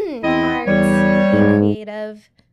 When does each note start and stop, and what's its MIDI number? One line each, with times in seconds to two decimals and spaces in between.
0.23 0.51 40
0.23 0.59 60
0.23 0.59 64
0.23 0.59 75
0.67 1.19 40
0.67 1.57 55
0.67 1.57 73
1.33 1.70 44